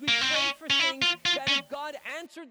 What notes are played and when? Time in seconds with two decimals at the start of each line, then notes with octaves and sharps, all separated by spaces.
0.08 A#3
0.21 C4
0.34 C#4
0.70 C#4
0.80 E4
1.02 F4
1.26 F4
1.48 C#4